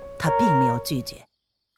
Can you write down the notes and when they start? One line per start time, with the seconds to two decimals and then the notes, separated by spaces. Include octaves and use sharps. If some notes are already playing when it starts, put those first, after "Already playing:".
Already playing: C#5
0.24 A#4 C#5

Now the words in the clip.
他并没有拒绝。